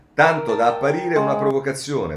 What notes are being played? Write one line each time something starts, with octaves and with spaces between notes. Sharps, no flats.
A#4
A5
G5
G#3